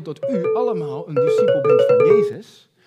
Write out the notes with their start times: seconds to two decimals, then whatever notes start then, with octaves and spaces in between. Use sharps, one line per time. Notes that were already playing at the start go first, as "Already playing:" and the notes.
0.23 C#5
0.34 B4
0.44 A4
1.17 B4
1.27 A4
1.38 B4
1.48 C#5
1.65 A4
1.70 B4
1.79 C#5
1.89 B4
2.00 A4
2.10 G#4